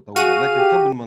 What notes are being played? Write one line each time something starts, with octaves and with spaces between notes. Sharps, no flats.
F#4 G#4 F5 D#7
G4